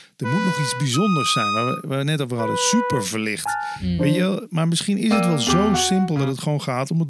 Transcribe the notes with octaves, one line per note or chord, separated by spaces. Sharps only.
B4
D#6
B4
G#5 A5 F6 F#6 A6
A#1 F2
F3 D4 C5
A#3 D5 G5 E6 D#7
E2 G4 D6
F#4
C#3